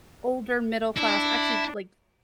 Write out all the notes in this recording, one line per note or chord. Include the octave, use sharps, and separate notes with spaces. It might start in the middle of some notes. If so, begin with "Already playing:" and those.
D4 E4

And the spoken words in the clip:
older middle class, actually like